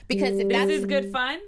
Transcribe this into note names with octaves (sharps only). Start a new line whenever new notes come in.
G3